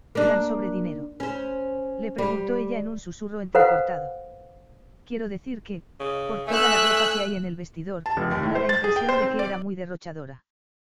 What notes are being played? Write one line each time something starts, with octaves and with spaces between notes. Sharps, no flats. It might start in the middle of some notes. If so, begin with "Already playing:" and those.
A#3 D4
C#4 C5
G3
A4 B4 C5 F5 F#5
C#3
A3 G#5 E6 F#6
A5
F1
D#2
A2
C5
A6
G#4
G5
C5
C4
D5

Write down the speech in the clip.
eran sobre dinero. Le preguntó ella en un susurro entrecortado. Quiero decir que, por toda la ropa que hay en el vestidor, da la impresión de que era muy derrochadora.